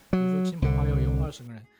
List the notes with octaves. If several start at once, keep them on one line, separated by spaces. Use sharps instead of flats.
F#3
C2 D3